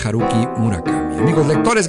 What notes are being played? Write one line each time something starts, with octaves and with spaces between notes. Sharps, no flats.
E3 B3 C4 F#4
D#3 F#4 G4
A2 A3
D#4 E4
A2 D#3